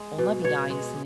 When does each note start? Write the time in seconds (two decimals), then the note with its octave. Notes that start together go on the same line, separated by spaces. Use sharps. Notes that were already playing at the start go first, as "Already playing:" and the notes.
Already playing: G#3
0.18 B2
0.44 B2 C#5
0.70 G#3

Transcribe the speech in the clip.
Ona bile aynısını